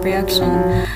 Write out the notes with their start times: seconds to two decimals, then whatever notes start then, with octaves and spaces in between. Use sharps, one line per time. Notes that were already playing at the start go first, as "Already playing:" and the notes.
Already playing: F3 F#3
0.09 G3
0.30 F#3
0.41 F3
0.54 F#3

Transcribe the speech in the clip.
reaction.